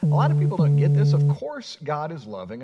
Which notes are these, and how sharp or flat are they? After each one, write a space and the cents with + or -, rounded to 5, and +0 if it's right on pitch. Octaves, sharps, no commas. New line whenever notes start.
D3 -5
D3 -35